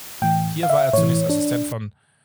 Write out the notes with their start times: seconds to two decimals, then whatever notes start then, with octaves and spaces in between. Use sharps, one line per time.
0.22 A2 E3 G5
0.63 F5
0.70 E5
0.93 A2 E3 C#5
1.29 D4